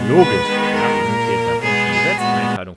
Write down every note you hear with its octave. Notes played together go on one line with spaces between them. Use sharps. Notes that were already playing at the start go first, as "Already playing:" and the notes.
Already playing: B2 G#3 B3
B4
D#3 G#3 B3
A#4
A#2 A#3
B2 G#3 B3 G#4
G#4
A#2 G#3 B3 F#4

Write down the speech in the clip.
logisch. Ja, wir sind hier beim Ohmschen Gesetz, Reinschaltung